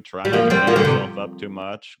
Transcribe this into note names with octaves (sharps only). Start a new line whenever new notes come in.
G3
F3 A#3
G3 C4
F3 A#3
D3 G3
C3